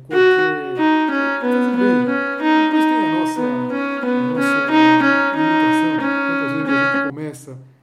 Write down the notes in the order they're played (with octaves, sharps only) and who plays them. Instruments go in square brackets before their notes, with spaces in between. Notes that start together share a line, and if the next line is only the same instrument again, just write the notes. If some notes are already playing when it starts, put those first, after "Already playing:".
[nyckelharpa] F#4
D#4
C#4
B3
B3
C#4
D#4
D#4
B3
C#4
B3
C#4
D#4
C#4
D#4
C#4
C#4